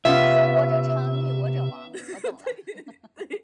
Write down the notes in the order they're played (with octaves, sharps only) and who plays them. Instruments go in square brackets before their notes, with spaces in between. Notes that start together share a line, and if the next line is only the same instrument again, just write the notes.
[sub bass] C3 [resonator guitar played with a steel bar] B3 C#4 F4 [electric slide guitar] E5